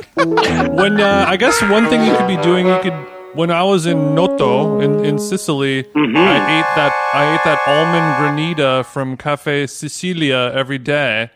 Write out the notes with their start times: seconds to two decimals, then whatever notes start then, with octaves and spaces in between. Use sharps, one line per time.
0.17 E3
0.31 A4
0.47 E2
0.61 C#4
0.78 F#6
0.96 A6
1.10 F2
1.47 A#4
1.83 D#3
2.06 B2
2.35 G2
2.64 F#3
3.88 C#4
4.41 G#3
6.15 C5 D5 F#5 G#5 A5 C#6